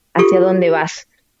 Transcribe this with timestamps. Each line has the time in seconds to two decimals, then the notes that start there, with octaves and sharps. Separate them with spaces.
0.18 F4 G4 A4 C#6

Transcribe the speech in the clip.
hacia dónde vas